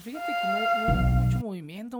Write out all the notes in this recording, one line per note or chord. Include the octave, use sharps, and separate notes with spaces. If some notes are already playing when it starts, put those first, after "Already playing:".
F5
B1